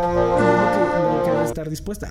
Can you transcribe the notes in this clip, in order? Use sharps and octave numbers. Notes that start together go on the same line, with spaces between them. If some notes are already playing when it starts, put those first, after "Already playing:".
Already playing: F3
A#2
C4
A#2 D4
F3
F3
A#2
A#2 C4
D4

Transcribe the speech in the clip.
Y es lo que, lo que debes estar dispuesta.